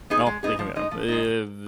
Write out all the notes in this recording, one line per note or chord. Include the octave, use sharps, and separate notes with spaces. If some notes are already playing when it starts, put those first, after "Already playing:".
B3 D#4 G#4
G#3
B3 D#4 G#4
F3
G#3 D#4
F3
G#3 D#4